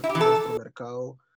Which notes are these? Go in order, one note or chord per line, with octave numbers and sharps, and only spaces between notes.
E4
G4
E3
A4